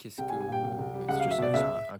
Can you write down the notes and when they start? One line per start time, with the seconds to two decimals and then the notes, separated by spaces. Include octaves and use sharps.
0.18 C2 G5
0.30 G#5
0.33 G3
0.41 G#5
0.48 A#2 G5
0.63 C2
0.79 C2
0.94 G3
1.09 C#2 F#5
1.20 F#3 F5
1.31 E5
1.38 B2 D5
1.54 C#2 E5